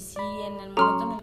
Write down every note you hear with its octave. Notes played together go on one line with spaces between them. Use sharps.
D5 B5
F#3 C#4 A4 A#5 C6 C#6 F6